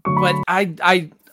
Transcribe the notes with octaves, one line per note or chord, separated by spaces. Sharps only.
D3 F#3 A3 C#6
B5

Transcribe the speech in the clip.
but I I